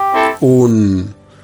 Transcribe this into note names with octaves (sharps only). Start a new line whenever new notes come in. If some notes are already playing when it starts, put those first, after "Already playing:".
Already playing: G4
C4 E4 A4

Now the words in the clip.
un,